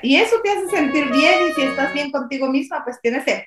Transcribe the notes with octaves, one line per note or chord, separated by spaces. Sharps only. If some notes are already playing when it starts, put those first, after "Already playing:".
F#2 C#3 E3 C#5
D#5
F#2 D#3 F#3 C#5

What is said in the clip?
Y eso te hace sentir bien y si estás bien contigo misma, pues tienes el